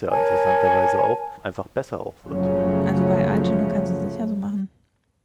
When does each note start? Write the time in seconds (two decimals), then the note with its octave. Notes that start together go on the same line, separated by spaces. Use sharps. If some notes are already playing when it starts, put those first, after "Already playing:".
0.12 A#4 C#5 G#5 A5
2.27 F#1 C#3 F3 F#3 A3 C#4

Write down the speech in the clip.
ja interessanterweise auch einfach besser auch wird. Also bei Einstellung kannst du es sicher so machen.